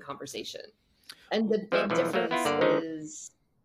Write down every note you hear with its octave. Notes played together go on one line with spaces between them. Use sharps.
F3 G3 G#3 E5
B1 E3 F3
F#3 A3 A#3
B3 E4 F4
G1 D3 A#3 D5 F#5
D3 D#3 G#3 C#4 D#4